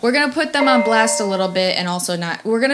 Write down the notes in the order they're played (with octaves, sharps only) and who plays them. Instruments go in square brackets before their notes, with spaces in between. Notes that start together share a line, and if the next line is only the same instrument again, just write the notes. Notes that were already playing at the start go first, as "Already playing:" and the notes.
[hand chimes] D5 A#5 C7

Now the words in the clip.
We're going to put them on blast a little bit and also not, we're going